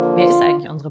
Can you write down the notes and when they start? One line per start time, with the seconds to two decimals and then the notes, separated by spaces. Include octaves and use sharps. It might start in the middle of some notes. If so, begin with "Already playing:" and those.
Already playing: D3 F3 A#3
0.17 F4